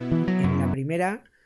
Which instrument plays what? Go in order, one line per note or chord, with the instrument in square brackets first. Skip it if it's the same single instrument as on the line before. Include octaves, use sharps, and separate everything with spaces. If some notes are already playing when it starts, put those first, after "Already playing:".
Already playing: [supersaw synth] B2 B3 E4
[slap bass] E3
F#3
F#2